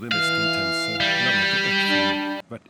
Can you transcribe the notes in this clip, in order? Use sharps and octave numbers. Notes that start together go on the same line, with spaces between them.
E3 F5
G3
D4